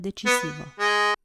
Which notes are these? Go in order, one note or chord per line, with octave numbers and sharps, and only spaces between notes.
B3
G#3